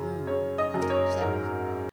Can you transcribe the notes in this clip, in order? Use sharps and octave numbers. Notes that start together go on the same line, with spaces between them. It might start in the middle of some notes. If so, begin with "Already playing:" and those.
Already playing: F#2 C#3
C#3 C#5
D#5
F#2
A#4
C#5
G#2 A#4